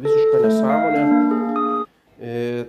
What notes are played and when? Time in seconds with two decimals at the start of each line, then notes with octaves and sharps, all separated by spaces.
0.05 A4
0.44 A3
0.70 F5
0.96 D4
1.11 A#3
1.31 G#4
1.56 D#6